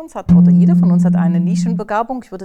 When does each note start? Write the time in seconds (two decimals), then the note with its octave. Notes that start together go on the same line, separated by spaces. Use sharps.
0.29 F3 G3